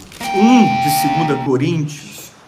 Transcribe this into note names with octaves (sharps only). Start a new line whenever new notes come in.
A#3 G5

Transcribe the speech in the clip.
1 de 2 Coríntios.